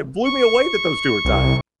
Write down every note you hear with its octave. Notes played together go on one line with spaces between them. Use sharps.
C#6
C2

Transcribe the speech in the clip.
It blew me away that those two were tied.